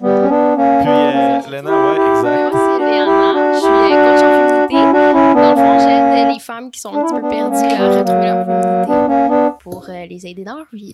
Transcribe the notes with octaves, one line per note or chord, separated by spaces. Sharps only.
G3 B3
C#4
B3 D4
A#3 C#4
B3 D4
A#3 C#4
E4 G4
E4 G4
D4 F#4
E4 G4
D4 F#4
E4 G4
D4 F#4
E4 G4
D4 F#4
C#4 E4
D4 F#4
C#4 E4
B3 D4
A#3 C#4
D4
E4
B3 D4
B3 D4
B3
A#3 C#4
G3 B3
F#3 A#3
F#3 A#3
B3 D4
A#3 C#4
B3 D4